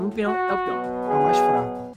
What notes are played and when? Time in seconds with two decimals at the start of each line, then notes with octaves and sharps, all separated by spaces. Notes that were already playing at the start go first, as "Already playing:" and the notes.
Already playing: A2 F#3 A3
0.25 F#4
0.65 B2 F#3 B3
1.04 G#4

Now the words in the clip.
minha opinião, é o pior. É o mais fraco.